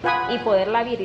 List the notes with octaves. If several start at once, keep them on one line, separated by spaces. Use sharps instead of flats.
F4 B4 F#5 G#5 B5 D#6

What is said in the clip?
y poderla